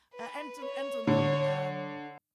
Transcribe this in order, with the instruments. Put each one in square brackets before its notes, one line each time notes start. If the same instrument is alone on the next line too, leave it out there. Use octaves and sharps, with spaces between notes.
[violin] B4
C#5
[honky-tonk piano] D3 [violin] C#5